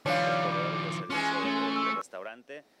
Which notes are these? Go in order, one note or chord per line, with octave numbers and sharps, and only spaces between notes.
D#3 F3 G3 B3 D4 C#5 F5
D6
E3 G#3 C#4 F4
A3 C#4
C#6 E6